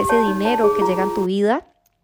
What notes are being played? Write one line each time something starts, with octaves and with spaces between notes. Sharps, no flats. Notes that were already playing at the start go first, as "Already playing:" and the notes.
Already playing: G4
C#5 A5
D#4
C#5 A5
G#4
F4 A#5
F4